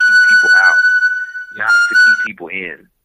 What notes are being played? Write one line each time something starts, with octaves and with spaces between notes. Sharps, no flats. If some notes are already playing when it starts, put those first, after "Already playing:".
Already playing: F#6
F6
F#6